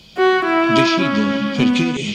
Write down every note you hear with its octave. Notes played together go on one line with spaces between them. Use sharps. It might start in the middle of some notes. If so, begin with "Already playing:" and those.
F#4
E4
C#4
B3